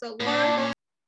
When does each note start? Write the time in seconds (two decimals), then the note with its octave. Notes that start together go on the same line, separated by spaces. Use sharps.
0.20 A2
0.27 A#2 D4
0.57 C#4